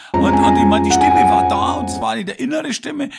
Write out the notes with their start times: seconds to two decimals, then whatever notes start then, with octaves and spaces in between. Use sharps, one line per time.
0.14 F2 F3 G#3 C#4 A#5
0.33 G#5
0.43 A#5
0.90 F#5
1.01 G#5
1.16 F#5